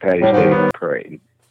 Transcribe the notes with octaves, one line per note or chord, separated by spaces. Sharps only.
A2 G3
G#2
D#3
G#2
B3